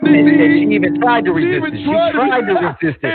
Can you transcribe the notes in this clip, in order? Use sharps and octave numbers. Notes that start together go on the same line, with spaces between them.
A#2 D3 E3 F#3 D4